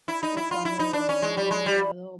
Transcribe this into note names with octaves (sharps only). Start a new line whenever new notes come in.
E4
D#4
E4
F4
E4
D#4
D4
C#4
G#3
G3
G#3
G3